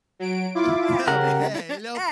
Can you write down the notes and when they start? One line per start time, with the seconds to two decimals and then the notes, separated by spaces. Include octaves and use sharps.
0.19 F#3 D7
0.55 E4 F4 D6
1.07 C#3 G4 A#4 F#5